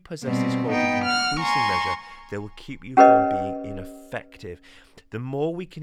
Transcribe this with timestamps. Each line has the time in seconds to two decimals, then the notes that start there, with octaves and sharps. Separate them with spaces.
0.24 B2 G3 C4
0.69 B3 D#4 G5
1.04 F#5 F6
1.40 G#5 A#5 C6 C#6
2.97 C#4 G4 A#4 B4 C#5 D#5